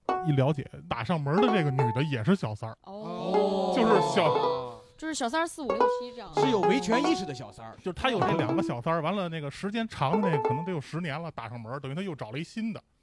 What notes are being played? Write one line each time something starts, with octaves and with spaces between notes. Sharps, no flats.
F#4
G#4
F#4
A4
G#4
B4
A4
B4
A4
B4
C#5
B4
G#4
A4
G#4
E4
F#4
F#4
E4
D#4
E4
A4
B4
A4
A4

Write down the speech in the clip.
一了解，打上门的这个女的也是小三儿，哦，就是小哦就是小三儿四五六七这样。是有维权意识的小三儿。就是他有这两个小三儿，完了那个时间长的那个可能得有十年了，打上门，等于他又找了一新的。